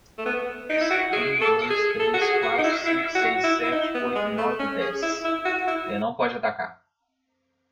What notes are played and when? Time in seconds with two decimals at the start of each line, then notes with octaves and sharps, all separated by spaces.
0.19 A3
0.26 B3
0.70 D#4
0.81 E4
0.91 F#4
1.13 G#4
1.41 A4
1.70 G#4
2.00 A4
2.14 F#4
2.21 G#4
2.43 F#4
2.58 D#4
2.64 E4
2.86 E4
3.15 F#4
3.44 E4
3.63 E4
3.72 D#4
3.95 B3
4.16 G#3
4.38 A3
4.60 C#4
4.81 G#4
5.03 E4
5.25 E4
5.45 F#4
5.67 E4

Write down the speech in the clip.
Esse aí toma 1, um 2, ataque. 3, 4, 5, 6, 7, 8, 9, 10. É, não pode atacar.